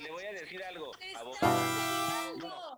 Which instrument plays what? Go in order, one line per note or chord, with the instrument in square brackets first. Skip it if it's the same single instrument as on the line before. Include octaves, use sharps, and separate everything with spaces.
[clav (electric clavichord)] G2 B2 [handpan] E4 [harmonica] E5 G5 D6 [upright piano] F5